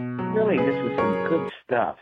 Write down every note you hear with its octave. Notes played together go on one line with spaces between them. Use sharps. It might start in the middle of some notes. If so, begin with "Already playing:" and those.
Already playing: B2
F#3
C#3 G#4 B4
F#3 A#4 C#5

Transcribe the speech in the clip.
Really, this is some good stuff.